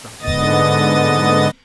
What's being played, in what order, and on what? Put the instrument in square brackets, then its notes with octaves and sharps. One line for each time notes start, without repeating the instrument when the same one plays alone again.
[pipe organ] G#2 D3 B3 D#5 D#6 A6